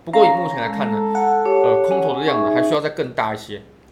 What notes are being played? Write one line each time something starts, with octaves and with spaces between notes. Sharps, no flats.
C#4 F5 A#5
G#3 A4 E6
F#5
G4 C#5
C#4 G#5
D#4 G#4 E5 C#6